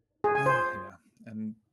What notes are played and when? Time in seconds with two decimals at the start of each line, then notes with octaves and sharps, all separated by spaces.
0.24 G#4
0.35 G#5
0.46 C5